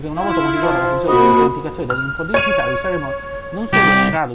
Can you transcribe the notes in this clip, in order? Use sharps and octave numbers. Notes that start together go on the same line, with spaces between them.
E4 F4
F3
A#3 C4 F#4 D#5 B5
F6
C#5 D#7 F7
C2 G4